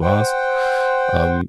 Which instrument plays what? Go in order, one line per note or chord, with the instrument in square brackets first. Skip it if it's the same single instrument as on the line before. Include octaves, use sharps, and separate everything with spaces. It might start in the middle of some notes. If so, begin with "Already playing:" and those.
[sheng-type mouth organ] C5 F#5 G5